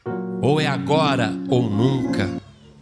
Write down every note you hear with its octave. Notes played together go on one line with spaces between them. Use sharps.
A#2 F#3 F#4 A#4
C3 F#3 C4
C#4
C4 D#4
A#2 F#3 C#4 F4
A#2 F3 C#4
C#4 F4
C4 D#4
A#2 F3 C#4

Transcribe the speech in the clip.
Ou é agora ou nunca.